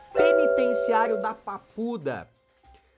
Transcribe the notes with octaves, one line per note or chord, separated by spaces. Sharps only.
G4 B4 C#5 E5 F#5 F6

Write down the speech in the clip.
penitenciário da Papuda.